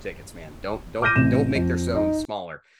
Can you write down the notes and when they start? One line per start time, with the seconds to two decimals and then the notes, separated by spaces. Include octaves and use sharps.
1.02 D6 F6 G6 A#6 D#7
1.16 A1 C3 E7
1.55 F2
1.95 D#4